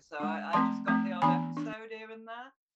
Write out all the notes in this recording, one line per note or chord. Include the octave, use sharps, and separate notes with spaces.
G#3 D4
F3 A3 C4 A5 C6
F3 A3 C4
E3 B3 D4 G#5 B5
D4